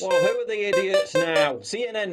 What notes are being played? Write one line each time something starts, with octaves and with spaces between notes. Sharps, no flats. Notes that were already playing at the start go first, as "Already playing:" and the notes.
C5
C5
D5
C5
D5